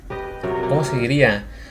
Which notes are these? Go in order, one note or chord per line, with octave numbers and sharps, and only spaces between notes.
G4 B4 D#5
C3 F#3 A#4
A#3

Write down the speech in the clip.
¿cómo se diría?